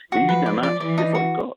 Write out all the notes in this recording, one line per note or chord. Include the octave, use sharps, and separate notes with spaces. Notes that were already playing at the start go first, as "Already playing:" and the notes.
F3 F#4
B4
D5
D5
E3 D5
D#4
F#4